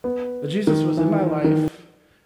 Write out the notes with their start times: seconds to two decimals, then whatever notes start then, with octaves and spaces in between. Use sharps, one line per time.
0.04 B3
0.67 D#3
0.97 E3
1.44 D#3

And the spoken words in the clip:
That Jesus was in my life